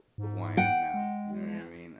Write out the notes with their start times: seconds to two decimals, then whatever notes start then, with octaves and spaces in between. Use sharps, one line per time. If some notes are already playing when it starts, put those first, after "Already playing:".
0.18 G#2
0.57 F#5 G5
0.94 G#3